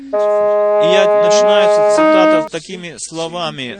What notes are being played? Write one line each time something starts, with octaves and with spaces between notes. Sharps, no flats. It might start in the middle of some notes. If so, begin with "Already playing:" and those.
G#3
D#4